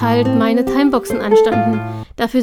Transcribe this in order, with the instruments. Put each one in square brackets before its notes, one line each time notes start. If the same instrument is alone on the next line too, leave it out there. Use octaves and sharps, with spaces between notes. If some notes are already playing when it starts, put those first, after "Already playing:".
Already playing: [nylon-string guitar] A2
C4
G4
[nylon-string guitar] A3 [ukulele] C5
[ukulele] A4
[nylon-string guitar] A2 [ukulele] F4
[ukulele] F4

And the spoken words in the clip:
halt meine Timeboxen anstanden. Dafür